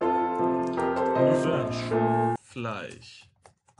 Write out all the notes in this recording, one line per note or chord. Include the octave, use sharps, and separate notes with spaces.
F2 F4 A4
C3 F3
F2 G4 A#4
A4 C5
C3 F3 C5 D#5
A#1
A#2 A3